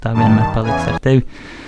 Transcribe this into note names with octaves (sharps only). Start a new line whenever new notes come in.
G2 D#3 A5
E2 C#3 E3 G#5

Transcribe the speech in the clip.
tā vienmēr paliks ar tevi.